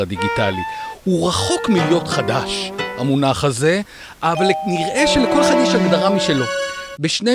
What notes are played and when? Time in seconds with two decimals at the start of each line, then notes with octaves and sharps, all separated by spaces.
0.17 A#4
0.55 A5
1.33 A#4 A5
1.77 D#3 F#3 B3
2.12 G3 F4
2.78 A4 B4 F#5
4.35 D#5 G5
4.97 F#3 E4 D5 A5
6.11 C#5 F#6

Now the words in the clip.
הדיגיטלי. הוא רחוק מלהיות חדש, המונח הזה, אבל נראה שלכל אחד יש הגדרה משלו. בשני